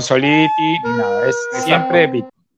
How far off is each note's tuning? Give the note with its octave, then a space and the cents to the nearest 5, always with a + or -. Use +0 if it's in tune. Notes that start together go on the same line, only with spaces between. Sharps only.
A5 -35
A#4 +45
C4 -15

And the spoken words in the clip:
Solidity ni nada, es Exacto. siempre Bitcoin.